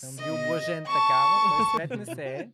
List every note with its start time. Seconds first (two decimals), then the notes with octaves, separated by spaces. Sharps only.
0.18 D#5
0.86 A5 C#6